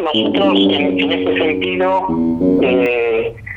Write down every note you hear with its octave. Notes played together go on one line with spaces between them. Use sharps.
A2
G2
F#2
G2
F#2
E2
F#2